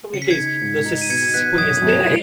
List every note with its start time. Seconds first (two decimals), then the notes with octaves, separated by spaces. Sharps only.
0.13 C#3 C#7
0.22 B6
0.31 G#6 C#7
0.38 D#4
0.61 G#2
0.85 D#4
1.01 D#7
1.09 B2 G#6 C#7
1.34 B2 F#6 B6
1.58 F#2 D#6 G#6
1.82 F#2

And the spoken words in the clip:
Como é que é isso? De Vocês se conhecerem?